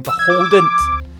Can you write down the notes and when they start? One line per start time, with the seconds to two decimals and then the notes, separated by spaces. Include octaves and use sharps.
0.09 E6
0.19 G#6
0.30 D6
0.40 D6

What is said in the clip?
beholden